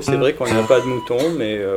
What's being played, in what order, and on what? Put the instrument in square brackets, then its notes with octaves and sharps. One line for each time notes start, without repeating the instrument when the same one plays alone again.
[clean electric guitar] C#3
[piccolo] A5
[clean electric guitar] A2 [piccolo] B5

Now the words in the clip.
C'est vrai qu'on n'a pas de mouton, mais